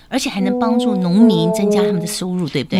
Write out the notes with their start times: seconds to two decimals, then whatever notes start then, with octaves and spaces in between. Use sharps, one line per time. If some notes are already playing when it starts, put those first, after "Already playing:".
0.39 B3
1.19 A3
1.59 G#3